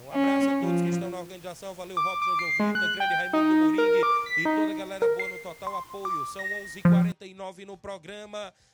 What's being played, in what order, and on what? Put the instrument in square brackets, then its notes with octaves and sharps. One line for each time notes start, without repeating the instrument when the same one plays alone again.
[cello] C#4
F3
[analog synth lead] D6
D6
C7
G#3
F#6
G5
D#4
A#4
D6
B6
D#4
[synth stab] A#4
C7
C6
D6
A#6
F3